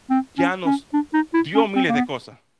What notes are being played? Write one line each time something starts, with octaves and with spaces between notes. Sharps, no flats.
C4
C#4
C#4
D4
D#4
E4
C#4
C4
A#3
B3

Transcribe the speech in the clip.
ya nos dio miles de cosas.